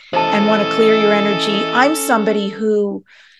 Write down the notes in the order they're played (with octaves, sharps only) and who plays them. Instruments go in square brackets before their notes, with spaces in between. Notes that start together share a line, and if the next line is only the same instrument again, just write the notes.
[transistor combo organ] E3 D#5 [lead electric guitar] C#4 B4 [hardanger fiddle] A4 [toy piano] C5 A5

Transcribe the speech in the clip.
and want to clear your energy. I'm somebody who